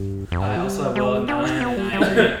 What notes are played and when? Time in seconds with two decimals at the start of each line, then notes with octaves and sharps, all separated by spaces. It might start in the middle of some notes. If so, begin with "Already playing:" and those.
Already playing: G2
0.32 F2
0.40 G2
0.48 G#2
0.56 F3
0.63 G3
0.96 G#3
1.28 D4
1.44 D#4
1.61 B3
1.77 G3
1.93 G3
2.00 G#3
2.09 G3
2.17 F3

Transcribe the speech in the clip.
I also have Will at nine, and I agree.